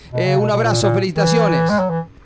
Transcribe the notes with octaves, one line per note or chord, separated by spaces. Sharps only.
B2
C#3
B2
B2
A#2
A#2
E3
G#3
F#3
E3